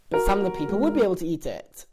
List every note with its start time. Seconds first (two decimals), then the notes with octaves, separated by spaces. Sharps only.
0.14 F#4 A#4
0.41 F#4
0.68 G#3